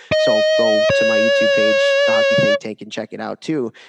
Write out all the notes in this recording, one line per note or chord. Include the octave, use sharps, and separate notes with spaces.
D#5
C#5